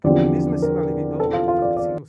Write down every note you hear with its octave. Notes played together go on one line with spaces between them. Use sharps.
E2 D3 F3 C4 G4 D5
A#4
A4
F4
F4
D5
D5